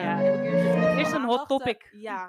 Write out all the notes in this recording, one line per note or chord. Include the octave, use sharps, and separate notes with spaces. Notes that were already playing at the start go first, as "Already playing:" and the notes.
Already playing: D3 G3 B3
C#5
D3 F3 A#3 C#5
D#5